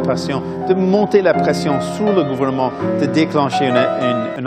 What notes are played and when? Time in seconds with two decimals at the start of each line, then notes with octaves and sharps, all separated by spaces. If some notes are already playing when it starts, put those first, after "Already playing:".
Already playing: F2 C3 E3 C5
0.61 F#5
0.97 F#5
1.33 F2 C#3 F3 F5
1.70 D#5
2.07 D5
2.80 A2 F#3
3.52 F#5
3.70 D#5
3.76 E5
4.01 D#5